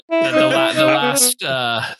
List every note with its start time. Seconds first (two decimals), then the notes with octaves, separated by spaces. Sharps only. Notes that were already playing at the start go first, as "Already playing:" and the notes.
0.11 E4
0.32 D#4
0.53 E4
0.75 D#4
1.02 B3
1.12 C#4
1.20 B3